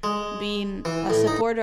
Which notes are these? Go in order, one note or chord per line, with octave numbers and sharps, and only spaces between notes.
G#3
E3
A2
D#4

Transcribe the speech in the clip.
being a supporter